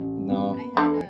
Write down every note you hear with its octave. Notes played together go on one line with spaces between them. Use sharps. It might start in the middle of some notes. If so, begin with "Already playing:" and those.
Already playing: A1
B3
D3 A3